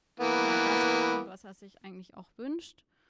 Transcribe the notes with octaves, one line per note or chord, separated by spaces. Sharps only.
E3 A#3 B3